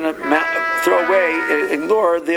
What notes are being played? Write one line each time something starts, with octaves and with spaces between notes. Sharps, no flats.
E4
B3
A#4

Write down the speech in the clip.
going to throw away, uh, ignore the